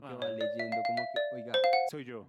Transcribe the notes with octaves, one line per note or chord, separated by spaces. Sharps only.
C#5
D5
E5
F5
F5
E5
D5
C5
F5
F#5